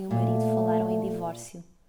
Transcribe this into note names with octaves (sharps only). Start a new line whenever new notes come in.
A#2 A3